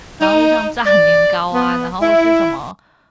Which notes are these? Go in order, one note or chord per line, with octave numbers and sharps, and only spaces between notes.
D#4
D5
B3
E4